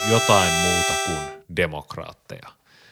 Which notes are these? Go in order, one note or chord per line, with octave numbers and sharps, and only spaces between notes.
G4 E5